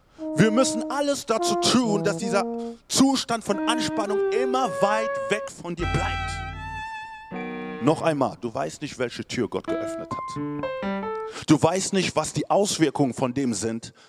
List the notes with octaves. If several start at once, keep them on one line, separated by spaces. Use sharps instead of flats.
D#4
F4
E3
A#3
D#4
G4
C#5
G1 F2 E5 G5
A5
D#3 F#3 B3 D7
C#3
E4
C6
D3
C5
G3
A4